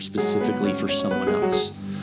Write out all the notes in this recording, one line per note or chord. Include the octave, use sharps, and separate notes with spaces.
G#2 F#3 G#3 G#4
B3 B4
C#4 C#5
C#4 C#5
C#5
B3 B4
G#3 G#4
F#3 F#4
G#4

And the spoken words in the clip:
specifically for someone else.